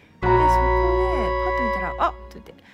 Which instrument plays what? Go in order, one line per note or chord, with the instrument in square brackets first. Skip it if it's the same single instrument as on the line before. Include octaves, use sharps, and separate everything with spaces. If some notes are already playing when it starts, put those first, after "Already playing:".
[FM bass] A#1 [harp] F#4 A#5 [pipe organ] C#5 B5